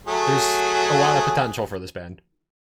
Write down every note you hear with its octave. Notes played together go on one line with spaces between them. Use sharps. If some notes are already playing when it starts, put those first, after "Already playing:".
F#3 A3 G#4